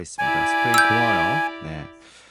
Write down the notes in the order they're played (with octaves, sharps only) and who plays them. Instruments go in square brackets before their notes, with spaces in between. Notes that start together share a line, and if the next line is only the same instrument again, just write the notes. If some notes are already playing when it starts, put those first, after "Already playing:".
[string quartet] E4 G4 D5 [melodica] G#5
[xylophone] E6 G6